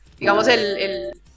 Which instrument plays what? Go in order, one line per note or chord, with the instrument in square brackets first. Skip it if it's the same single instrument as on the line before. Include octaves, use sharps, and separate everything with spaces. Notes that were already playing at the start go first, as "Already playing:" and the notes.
[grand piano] B2 A3 E4 G4 E5 [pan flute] D5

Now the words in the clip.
digamos, el, el,